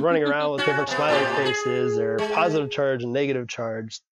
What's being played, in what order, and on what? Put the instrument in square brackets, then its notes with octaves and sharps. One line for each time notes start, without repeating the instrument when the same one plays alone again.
[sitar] C#4 F#4
C3 B3
A2 C3 G4
G#4
G#3